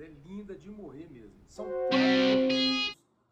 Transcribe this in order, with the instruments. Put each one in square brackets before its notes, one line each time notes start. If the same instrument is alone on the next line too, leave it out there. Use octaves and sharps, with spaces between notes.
[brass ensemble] F#4 C5
[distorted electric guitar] C3 G3 [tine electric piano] C4
[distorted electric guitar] G#4